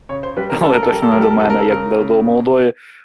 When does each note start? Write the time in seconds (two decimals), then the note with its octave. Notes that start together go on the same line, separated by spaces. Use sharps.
0.09 C#3 C#5
0.23 C5
0.37 G3 B4
0.50 A#4
0.63 C#3 A4
0.73 A#4
0.83 A4
0.91 G3 A#4
1.02 A4
1.11 A#4
1.17 G3 A4
1.30 A#4
1.40 C#3 A4
1.50 A#4
1.59 A4
1.71 C#3 A#4
1.98 C#3
2.25 B2